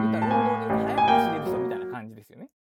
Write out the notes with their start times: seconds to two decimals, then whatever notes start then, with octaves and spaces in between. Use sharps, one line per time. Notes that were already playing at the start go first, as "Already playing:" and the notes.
Already playing: A2
0.22 A5
0.31 A#3 G#5
0.70 A1
0.98 G#5
1.08 A#3 G5
1.46 F#3